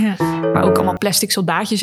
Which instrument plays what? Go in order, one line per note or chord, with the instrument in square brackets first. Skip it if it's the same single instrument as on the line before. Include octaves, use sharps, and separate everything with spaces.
[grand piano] E3 [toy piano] E4
[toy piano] A4 C#5
[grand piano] F#2
[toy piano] A4 C#5